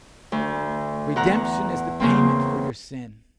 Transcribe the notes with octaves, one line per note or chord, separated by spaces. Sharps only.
D2
E2 F#5 A#5 F#6
C#3 A#3 C4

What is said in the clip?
Redemption is the payment for your sin